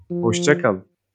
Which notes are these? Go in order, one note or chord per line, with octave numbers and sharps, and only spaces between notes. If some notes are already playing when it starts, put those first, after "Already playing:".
F3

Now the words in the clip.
Hoşçakalın.